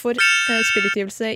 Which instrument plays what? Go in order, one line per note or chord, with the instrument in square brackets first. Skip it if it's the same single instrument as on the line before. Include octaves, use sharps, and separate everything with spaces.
[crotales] F6 G6 A6 C#7 E7 F7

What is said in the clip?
for eh, spillutgivelse